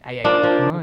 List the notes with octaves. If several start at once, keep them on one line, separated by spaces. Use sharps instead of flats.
F3 A#3 D4
F3